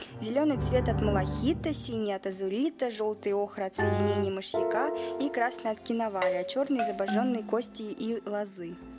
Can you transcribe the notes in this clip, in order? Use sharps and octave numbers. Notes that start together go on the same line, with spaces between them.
A#2
G#1 D2 D3 G3 B3
A#2
G2 G#3 F#4 G4 D#5 A6
F4 A4 A#4 E5
C#5
F5
G#3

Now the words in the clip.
Зеленый цвет от малахита, синий от азурита, желтый охра от соединения мышьяка и красный от киноваля, а черный из обожженной кости и лозы.